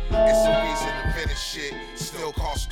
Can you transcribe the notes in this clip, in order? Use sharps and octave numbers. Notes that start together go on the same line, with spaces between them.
G#3 A3
D#5 G5 A#5 C#6
D5 G5
A4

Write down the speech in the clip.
It's a reason to finish shit. Still cost